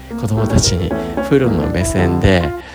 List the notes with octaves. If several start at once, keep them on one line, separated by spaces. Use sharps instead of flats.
A#3
A2 G3 A#3
C#4
A#4
A4
E2 E3 A3 C#4
C#4
E2 E3 A3 A#3
D4
E4
F2 D3 G3
F4